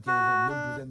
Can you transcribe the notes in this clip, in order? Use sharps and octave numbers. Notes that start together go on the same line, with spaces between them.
F#4
D4